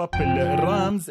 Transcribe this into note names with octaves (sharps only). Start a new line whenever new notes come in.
F#2 C#3 F3 G5